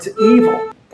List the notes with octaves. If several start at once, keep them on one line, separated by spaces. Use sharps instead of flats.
A4 E6
A4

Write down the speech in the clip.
to evil.